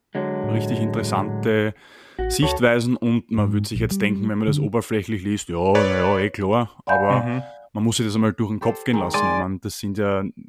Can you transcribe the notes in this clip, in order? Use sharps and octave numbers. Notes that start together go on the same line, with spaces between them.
D3 F#3 G#3
A2
A1 F#4
D2 F#4 A4 C#5
G#2
A#1
G3
D3
B4 C#5 D5
D5 F5 F#5 G#5 B5 G6
G4 A4 C5
D#3 G#3 C4
G#3 D5 G#5 C6 D6